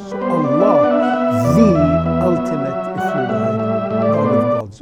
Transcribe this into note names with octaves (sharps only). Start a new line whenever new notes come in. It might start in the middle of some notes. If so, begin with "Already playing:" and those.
Already playing: G3
B4
B3 C5
D5
D4
E5
D5
B3 F#5
E5
F#5
B3 E5
E2 D5
E2 E5
B3 E5
F#3
F#3
G3 F#5
E5
F#5
A2 E5
G3 E5
A2 E5
D5
C5
B3
D5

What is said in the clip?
So Allah, the ultimate, if you like, God of gods